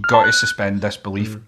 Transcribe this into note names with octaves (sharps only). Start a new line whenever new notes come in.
F6
A5
F#6